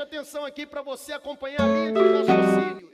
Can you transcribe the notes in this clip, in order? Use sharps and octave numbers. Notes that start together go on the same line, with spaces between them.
A3 A4 C#5
F#4 G4 E5
F2 G3 F#4 D#5 F#5